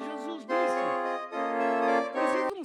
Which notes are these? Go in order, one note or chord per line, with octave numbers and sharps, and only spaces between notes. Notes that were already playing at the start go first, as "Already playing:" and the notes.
Already playing: A3 D4 G4
C4 F4 G#4 C5 C6
C#5 C#6
D#5 D#6
A#3 C#4 F4 A4 D#5 D#6
E5 E6
D#6
D5 D6
C4 D#4 G4 C#5 C#6
C6